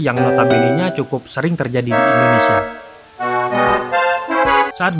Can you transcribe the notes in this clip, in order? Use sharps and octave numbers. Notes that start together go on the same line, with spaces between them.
C3 B3 G4 C#5
E4 F#5
A#3 D#4 C#5 E5
B2 F#4
B2 G3 G#3 B3 D#5
C5 F5 A5
C#4 E4 C5
C#4 G#4 B4 C#5 B5